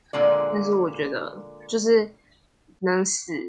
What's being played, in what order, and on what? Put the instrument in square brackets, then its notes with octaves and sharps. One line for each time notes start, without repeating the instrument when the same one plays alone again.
[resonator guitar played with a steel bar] A#2 D3 G#3 D5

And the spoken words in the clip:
但是我觉得就是能死